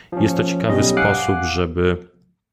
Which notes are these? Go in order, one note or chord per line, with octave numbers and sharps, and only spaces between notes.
F3 C#4
B1 G3 C#4 D#5
F5 F#5 G#5 D6 F#6 C7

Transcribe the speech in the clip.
Jest to ciekawy sposób, żeby